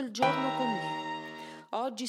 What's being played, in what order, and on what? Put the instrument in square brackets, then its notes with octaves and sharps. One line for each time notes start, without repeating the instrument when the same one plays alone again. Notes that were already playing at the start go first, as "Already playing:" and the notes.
[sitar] D#2 E5 [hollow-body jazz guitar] B4 [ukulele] G5 [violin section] A#5